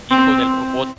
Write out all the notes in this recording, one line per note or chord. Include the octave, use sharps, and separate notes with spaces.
C4